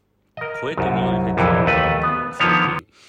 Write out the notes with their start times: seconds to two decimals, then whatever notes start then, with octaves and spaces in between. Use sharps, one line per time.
0.37 A#4 D#5
0.77 C2 F#2
1.37 A#1 F2 C3 E3
1.66 D#2 A3 B4
2.03 B3
2.40 D3 D#3 F3 B3 C#5